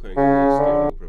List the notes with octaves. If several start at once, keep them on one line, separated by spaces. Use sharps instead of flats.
C#3
D3